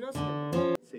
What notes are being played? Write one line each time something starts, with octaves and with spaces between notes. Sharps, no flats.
D3
F3 C#4